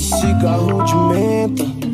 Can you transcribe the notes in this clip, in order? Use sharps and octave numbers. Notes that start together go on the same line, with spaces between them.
E5
A3 F5
D3
E4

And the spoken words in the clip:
cigarro de menta.